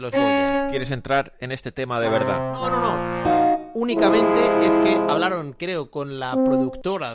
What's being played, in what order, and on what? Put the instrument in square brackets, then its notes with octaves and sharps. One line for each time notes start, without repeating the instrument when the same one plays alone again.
[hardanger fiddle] C#4
[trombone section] C3 C4
A#2 F3
[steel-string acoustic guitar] D#4 F#4 [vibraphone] F5
[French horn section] C3 F3 G#3 E4
[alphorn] C4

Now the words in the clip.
los Goya. ¿Quieres entrar en este tema de verdad? No, no, no. Únicamente es que hablaron, creo, con la productora